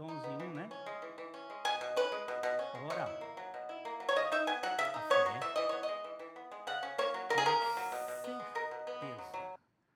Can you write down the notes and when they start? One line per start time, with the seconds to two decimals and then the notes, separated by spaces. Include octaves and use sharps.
0.08 D#4
0.24 B3
0.40 E3
0.55 E3
0.71 C#4
0.86 G#3
1.02 E3
1.18 E3
1.34 C#4
1.50 G#3
1.65 B2 G#5
1.81 B2
1.96 C#4 B4
2.12 G#3
2.28 B2
2.43 B2
2.59 C#4
2.75 G#3
2.90 B2 C#5
3.06 E4
3.21 A#3
3.37 F#3
3.54 B2
3.69 E4
3.85 A#3
4.00 F#3
4.09 C#5
4.16 C#3 D#5
4.32 D#4 E5
4.47 B3 G#5
4.63 F#3 F#5
4.78 C#3 E5
4.94 D#4
5.10 B3 C#5
5.26 F#3
5.41 E3 E5
5.56 E3 D#5
5.69 B3 C#5
5.83 D#5
5.89 G#3
6.04 E3
6.19 E3
6.36 B3
6.51 G#3
6.67 C#3 F#5
6.83 C#4
6.98 A#3 C#5
7.14 F#3
7.29 C#3 A#4
7.38 G#4
7.46 C#4 A#4
7.62 A#3
7.77 F#3
7.92 B2
8.08 B2
8.24 B3
8.40 G#3
8.55 B2 A#4
8.71 B2
8.87 B3
9.02 G#3
9.19 F#3
9.34 F#3